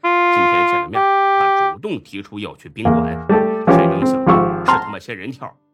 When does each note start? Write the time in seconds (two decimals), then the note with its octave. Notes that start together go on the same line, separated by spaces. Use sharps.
0.05 F4
0.96 G4
2.85 E2 A#3
3.29 G3 A3 G4 A4
3.67 E3 F3 C#4 G4
4.02 C4
4.27 G#1 F3 G4 C#6 E6
4.68 A5 A#5 C6 F6